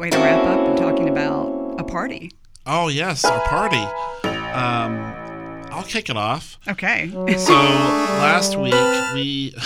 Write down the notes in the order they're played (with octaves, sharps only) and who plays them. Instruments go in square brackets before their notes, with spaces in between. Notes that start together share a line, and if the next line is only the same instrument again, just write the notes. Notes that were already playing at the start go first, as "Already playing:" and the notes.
[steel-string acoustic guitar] A#3 C4 C#4 E4 F#4 A4
[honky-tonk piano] B4 E5 G#5 A#5 F6
A1 F7
[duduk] F#3
[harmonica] A3 G#4 A4 [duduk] D4 [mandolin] A#5 C#6
[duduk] G3
[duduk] C4 [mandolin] B4 [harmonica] A5 F6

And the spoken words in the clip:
way to wrap up and talking about a party? Oh, yes, our party. Um, I'll kick it off. Okay. So last week, we,